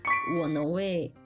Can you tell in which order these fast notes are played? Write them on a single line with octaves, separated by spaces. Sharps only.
C#7 C#6 B6 D7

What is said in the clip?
我能为